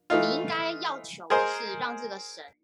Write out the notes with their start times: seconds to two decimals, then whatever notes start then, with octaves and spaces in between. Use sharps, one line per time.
0.10 E3 A3 D#4 F4
1.30 G#4 A#4 C5 D#5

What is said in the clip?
你应该要求的是让这个神